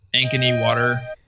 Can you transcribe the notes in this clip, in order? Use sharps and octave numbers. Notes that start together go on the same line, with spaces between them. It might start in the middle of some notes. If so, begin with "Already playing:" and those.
D#5 G5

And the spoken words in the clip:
Ankeny Water